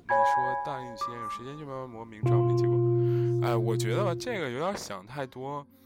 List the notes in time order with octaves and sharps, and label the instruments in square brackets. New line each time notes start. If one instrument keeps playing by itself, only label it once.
[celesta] C#5 G#5 B5 G#6
D6
[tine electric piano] B2 F4